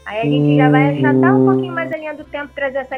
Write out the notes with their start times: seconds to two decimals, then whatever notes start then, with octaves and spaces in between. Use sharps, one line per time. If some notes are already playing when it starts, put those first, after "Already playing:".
0.24 D3
0.98 C3